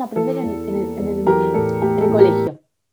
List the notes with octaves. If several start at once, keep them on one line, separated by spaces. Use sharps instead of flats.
E3 A4
E2
A#3
E2
E3 G4 A#4
A2 A4
A3 G4
A4
A2
G4 A#4